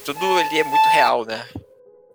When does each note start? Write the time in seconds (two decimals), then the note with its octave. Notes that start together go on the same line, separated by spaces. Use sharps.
0.17 A5
0.73 A5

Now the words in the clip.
Tudo ali é muito real, né?